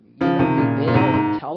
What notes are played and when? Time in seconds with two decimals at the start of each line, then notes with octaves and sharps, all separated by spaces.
0.21 C#3 F3
0.39 C3 D#3
0.57 A#2 C#3
0.88 A#2
0.94 G#2 C3
1.14 G#2